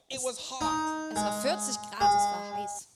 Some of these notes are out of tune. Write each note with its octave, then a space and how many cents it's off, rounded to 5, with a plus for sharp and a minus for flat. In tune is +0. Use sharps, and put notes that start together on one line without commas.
D#4 +10
G#3 +10
G#3 -30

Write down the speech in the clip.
It was hot. Es war 40 Grad, es war heiß.